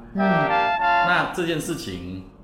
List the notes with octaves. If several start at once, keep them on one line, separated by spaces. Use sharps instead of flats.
A#3 D4 G4 E5 G5
F5 A5
C#4 F4 F5 A5